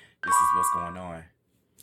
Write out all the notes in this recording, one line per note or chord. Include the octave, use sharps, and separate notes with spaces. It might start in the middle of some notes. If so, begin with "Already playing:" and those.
B5 C#6 D6 G6